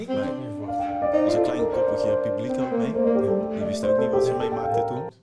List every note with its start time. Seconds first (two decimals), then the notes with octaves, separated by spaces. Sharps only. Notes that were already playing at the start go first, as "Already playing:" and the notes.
0.08 C4
0.23 D4
0.68 F5
0.79 G5
0.90 F5
1.02 D5
1.13 D#4 C5
1.29 F4
1.36 A4
1.43 D#4
1.58 D4 A#4
1.73 C5
1.88 D5
2.04 C5
2.49 C4
2.59 C4
2.72 A#3
2.82 A3
2.94 A#3 C5
3.04 A#3 D5
3.15 G4
3.27 G3 A4
3.39 A3
3.61 D5
3.83 C5
3.98 A4
4.13 G4
4.40 A4
4.52 G5
4.63 F5
4.74 A#4